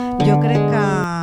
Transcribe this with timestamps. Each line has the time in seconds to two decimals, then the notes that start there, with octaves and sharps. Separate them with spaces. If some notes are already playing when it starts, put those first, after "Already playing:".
Already playing: B3
0.20 D3
0.55 G#3